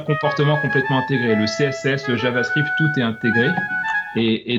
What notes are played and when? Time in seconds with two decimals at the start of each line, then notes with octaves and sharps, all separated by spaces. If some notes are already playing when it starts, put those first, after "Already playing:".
0.09 D#5
0.24 C#5
0.39 C#5
0.54 G#5
0.69 G#5
0.84 A5
1.13 G#5
1.29 E5
2.03 G#4
2.18 A4
2.34 F#5
2.48 F#5
3.24 F#5
3.33 G#5
3.43 F#5
3.54 G#5
3.68 F#5
3.84 A5
3.93 G#5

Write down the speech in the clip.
comportement complètement intégré. Le CSS, le JavaScript, tout est intégré. Et,